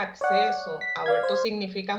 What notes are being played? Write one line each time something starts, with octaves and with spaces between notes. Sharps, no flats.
C#5 D5 F#5
B6
D5 F5 G#6
C5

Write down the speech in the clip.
acceso, aborto significa